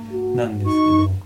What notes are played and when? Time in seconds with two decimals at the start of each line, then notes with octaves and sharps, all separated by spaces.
0.12 F#4
0.66 D#4 C#6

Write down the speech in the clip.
なー。なんですけど。